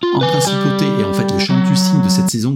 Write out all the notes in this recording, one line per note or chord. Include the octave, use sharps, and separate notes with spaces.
F4
B4 G#5
G3
F#3